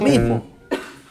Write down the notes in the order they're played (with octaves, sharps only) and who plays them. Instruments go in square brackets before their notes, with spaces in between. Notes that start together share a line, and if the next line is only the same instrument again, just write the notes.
[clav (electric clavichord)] G#3
C#3
A#2